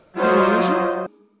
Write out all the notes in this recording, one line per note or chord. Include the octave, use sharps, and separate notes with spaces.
F#3 F4 C5 D#5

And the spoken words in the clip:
com um anjo.